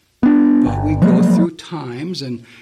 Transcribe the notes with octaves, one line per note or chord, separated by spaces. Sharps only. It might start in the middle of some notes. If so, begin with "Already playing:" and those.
B3 D4
G1
F3 F#3 G#3 A#3